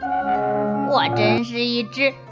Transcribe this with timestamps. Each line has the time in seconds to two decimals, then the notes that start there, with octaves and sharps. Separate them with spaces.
0.02 C#4 F#5
0.21 G#3
0.39 C#4
0.58 C#4
0.76 C#4
0.94 A#2
1.13 C#4 F#5
1.23 G#5